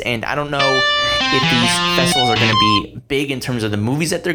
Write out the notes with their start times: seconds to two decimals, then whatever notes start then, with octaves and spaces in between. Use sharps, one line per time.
0.60 D5
1.21 C4
1.43 E3
1.63 F3
2.12 F#5
2.36 A2
2.53 C6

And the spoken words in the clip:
And I don't know if these festivals are going to be big in terms of the movies that they're